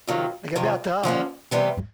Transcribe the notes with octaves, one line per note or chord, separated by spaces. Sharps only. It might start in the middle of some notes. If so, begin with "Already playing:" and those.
F2 C3 D#3 F#3 A#3
F2 C3 D#3
D3 F3 A#3 C#4
C3 E3 G3 B3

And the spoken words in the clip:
לגבי התראה.